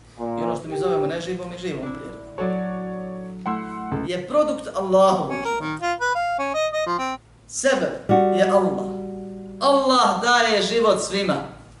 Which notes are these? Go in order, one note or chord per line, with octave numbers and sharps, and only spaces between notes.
A#2
G4
D4 E4
F#3 F#4 A4 C#5 D5
A3 E4 F#5 C6 E6
C#2 A4
C#4
A#4
D#3
F4
B4
F5
C#4
D#5
D#5
F3
C4
G3 F#4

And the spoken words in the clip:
i ono što mi zovemo neživom i živom prirodom, je produkt Allahovog života. Sebe je Allah. Allah daje život svima,